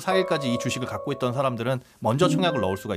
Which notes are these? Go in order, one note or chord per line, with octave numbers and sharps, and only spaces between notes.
B4 C#5 D5 E5 C#6
D#3 E3 C4 D4
C5 G6